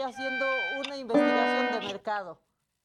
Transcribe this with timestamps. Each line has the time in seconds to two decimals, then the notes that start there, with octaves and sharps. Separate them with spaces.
0.16 G5
1.14 B3 D4 D#4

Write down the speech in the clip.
haciendo una investigación de mercado.